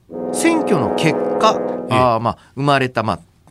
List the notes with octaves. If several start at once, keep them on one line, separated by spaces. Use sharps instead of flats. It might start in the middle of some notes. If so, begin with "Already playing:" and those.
B1 E2 G#2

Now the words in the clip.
選挙の結果、あまあ、生まれた、まあ、